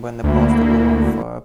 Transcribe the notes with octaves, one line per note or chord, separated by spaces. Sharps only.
D2 A#3 E4